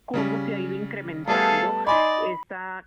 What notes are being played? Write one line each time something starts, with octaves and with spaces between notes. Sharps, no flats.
C#3 G3 C#4
G3 A3 B3 G#4 A4 F5 A5
D#4 D5 D#5 G#5 B5 C6